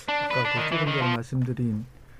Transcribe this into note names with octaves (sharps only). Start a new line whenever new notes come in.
D4
B4
D4
D#3
E3
D#3
F3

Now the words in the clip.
아까 그 조금 전에 말씀드린